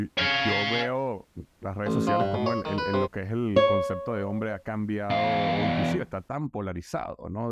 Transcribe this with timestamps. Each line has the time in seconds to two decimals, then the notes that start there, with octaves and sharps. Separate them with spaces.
0.18 C#5 F5
1.86 A1
2.07 F3
2.20 G2
2.34 B2
2.46 C#5
2.65 D#3
2.78 B4
2.94 C3
3.56 C#5
5.10 E2 F5